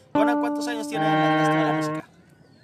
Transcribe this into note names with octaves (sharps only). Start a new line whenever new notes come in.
D4
D#3 G5